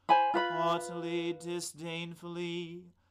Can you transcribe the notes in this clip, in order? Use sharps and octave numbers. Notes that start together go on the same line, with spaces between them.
C5 G#5 B5
F4 B4 B5